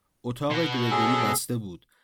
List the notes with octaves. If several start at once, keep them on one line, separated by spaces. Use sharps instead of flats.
B2 F#4
C#4 G#4 A4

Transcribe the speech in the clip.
اتاق گرگوری بسته بود